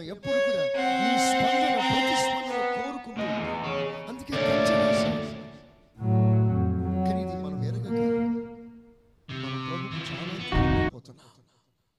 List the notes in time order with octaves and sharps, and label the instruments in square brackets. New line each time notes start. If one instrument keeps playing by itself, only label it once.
[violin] C#5
C4 F#5
C4 A#5
B3
[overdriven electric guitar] A2 D#5
E2
G#4 C#5
[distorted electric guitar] D2 A#2 [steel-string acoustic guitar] A3 C#4 D4 [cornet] D5
[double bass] A2 F#3
F2
F#3
A#2
A#3
[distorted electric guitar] C3
E3 F3
B3
[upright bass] D#1 F2 [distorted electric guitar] A#2 [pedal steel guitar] D#4 F#4